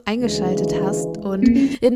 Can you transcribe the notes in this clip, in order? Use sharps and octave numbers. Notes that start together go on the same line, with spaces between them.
D2 C#3 E3 G#3
G1 F2 A#3 C4
C#4